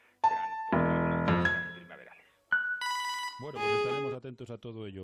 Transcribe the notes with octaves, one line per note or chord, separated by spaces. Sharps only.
A5
E1
F2
G#6
F#6
B5
G#4